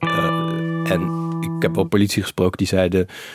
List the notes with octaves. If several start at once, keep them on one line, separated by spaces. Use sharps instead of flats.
E3 D5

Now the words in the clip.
Eh, en ik heb wel politie gesproken die zeiden